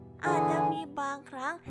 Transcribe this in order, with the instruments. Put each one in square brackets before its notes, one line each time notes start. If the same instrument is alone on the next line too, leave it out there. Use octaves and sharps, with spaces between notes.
[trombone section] D3 E3 G#4 [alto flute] G#5